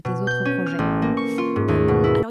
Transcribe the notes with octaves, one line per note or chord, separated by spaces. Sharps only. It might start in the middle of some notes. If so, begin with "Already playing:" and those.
B2
G6
C#4
F6
A1
A#3
C#6
F4
G#2
D#2
B2
E4